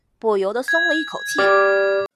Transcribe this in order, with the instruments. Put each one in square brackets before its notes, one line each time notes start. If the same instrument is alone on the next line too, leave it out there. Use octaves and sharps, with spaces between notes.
[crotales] G#6
[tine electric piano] G4 D5 F6 [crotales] D6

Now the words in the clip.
不由得松了一口气。